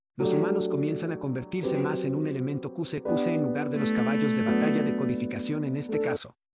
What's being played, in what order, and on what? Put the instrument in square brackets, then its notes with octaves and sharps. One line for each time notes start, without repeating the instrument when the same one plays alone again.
[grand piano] F#3 A3 D4 G4
F#3 C4 G4 B4
B3 D4 G4 B4 D5
[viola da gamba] A3
[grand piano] F#3 B3 D4
A3 D4 A4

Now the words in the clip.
Los humanos comienzan a convertirse más en un elemento QCQC en lugar de los caballos de batalla de codificación en este caso.